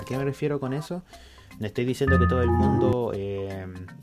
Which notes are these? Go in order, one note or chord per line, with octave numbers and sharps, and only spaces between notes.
F2 D#6 A6
F4 G#5
G#3
G#2 D#4 F4